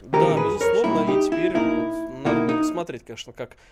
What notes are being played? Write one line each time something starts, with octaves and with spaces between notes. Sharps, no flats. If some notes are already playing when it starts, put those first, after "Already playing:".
D#2 C#3 E3 G#3 D#4 G4 A#4
G#4 B4
A#4 C#5
B2 G3 A#3 D#4 E4
D#4 G4
E4
A#2 A#3 D#4 E4
B2 A#3 D#4 E4
D#4